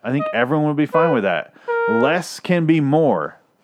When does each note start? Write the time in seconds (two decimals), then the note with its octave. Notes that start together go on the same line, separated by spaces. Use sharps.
0.20 D#5
0.94 B4
1.68 A#4